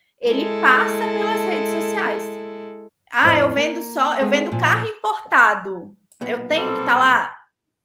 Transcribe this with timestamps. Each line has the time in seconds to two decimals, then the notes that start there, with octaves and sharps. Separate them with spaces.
0.27 G#3 E4 A4
3.23 F2 A2 C5 C#5 D#5
3.57 A#3
4.21 G#3 B3 C4 G#4 A4
4.51 A#2 F3
6.21 B1 A#2 B3
6.56 G3 A#3 C4 A4